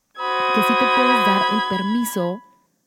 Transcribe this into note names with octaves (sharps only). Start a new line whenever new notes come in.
F#4 C5 B5 D#6 G#6